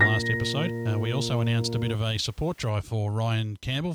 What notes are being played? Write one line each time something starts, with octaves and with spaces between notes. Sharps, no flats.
A#2 A#6